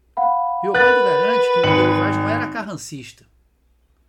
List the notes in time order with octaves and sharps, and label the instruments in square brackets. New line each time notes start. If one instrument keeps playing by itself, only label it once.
[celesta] F5 F#5 B5
[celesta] A#4 F#5 [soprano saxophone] B4 [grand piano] F#6 A6
[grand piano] G#1 C#7 F#7